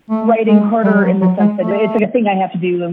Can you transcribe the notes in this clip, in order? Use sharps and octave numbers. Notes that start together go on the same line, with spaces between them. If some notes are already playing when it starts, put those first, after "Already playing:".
A3
G#3
G3
G3
F#3
F#3
G#3
A3